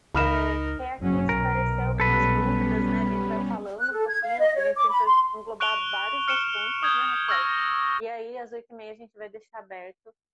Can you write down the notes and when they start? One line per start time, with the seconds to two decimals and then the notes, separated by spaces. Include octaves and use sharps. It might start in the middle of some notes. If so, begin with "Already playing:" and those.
0.15 C#2 D#4 A#4 B5 F6 E7
1.00 F#1 F#3 C#4
1.29 B1 A#4
2.00 G3 B3 C#4 A4 B4
3.78 F#6
3.91 A4
4.08 G#6
4.23 F5
4.39 D#5
4.56 C#5
4.76 D6
4.90 B5
5.05 C6
5.60 C#6 F#6 D7 F7 G7
6.28 F6 C#7 D7 E7 G7
6.83 D#6 G6 G#6
7.28 C#6 E6 F6 G#6 A#6